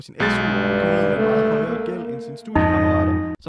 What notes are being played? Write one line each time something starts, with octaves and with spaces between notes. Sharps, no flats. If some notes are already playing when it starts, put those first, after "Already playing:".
B1 G#3 A6
G2
A3
A#3
F2 G#2 F3 D#4 D#5